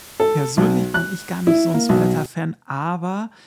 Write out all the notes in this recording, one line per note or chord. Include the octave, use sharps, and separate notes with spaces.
A4
B1
F#6
E4
A#3
B1